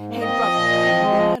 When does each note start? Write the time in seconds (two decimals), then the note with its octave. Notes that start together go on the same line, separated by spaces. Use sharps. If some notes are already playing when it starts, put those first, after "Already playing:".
Already playing: G#2
0.09 A#3
0.23 C4 D#5
0.39 F3
0.54 A#2
0.70 F3
0.84 C4
0.99 G#3
1.14 F3